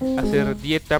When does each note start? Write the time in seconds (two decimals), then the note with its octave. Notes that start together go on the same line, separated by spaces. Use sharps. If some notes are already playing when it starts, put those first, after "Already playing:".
0.01 C4
0.23 G#3
0.34 G#3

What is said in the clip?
hacer dieta